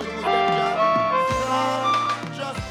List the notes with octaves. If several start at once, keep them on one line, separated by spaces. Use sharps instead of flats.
G4 F5
E5 C#6
C5
C4
D6